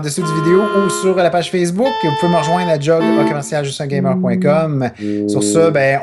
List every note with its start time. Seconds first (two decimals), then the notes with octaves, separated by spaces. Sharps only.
0.17 G#3 F4
1.86 A4
3.00 A3 E4 G4 A4
3.92 F#3
5.00 G#2